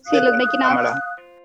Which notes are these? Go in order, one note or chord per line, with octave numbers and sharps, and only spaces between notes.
F5 D#6 F#6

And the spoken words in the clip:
Sí, los making cámara.